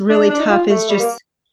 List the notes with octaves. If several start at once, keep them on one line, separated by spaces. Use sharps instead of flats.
D4
D4
D#4
F4
A3
G3
A#3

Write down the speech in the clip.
really tough is just